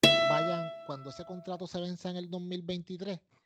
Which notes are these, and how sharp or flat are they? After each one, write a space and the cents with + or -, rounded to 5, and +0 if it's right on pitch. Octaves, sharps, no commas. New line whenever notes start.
E5 +15